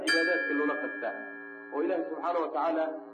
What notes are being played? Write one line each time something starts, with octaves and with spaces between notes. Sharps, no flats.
F6 G#6 A6 D7 G7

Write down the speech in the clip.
cibaadaadka loola qastaa oo ilaahi subxaana watacaala